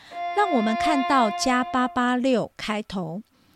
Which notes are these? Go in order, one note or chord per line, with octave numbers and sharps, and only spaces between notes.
F4 F5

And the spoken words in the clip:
让我们看到加八八六开头。